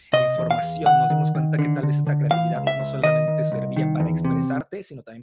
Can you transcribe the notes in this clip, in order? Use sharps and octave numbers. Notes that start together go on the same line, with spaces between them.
C3 D#5
E2
F5
E2
D#3 F#5
D#3
D#3
D3
D3
D3
E3 F5
C#2
E5
C#2
D#3 D#5
D#3
C2
D#3
E2
C3